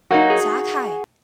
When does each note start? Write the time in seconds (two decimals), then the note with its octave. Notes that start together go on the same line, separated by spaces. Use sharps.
0.11 F#3 A#3 D#4 F#4
0.30 G#4